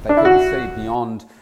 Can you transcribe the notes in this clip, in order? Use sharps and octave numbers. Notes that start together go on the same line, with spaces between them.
D4
E4
F#4